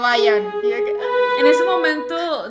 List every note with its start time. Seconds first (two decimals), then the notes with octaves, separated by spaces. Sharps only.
0.16 G#4
1.03 B4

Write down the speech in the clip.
vayan. Y yo que, "Ah". En ese momento,